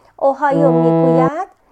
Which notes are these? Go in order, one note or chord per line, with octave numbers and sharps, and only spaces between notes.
E3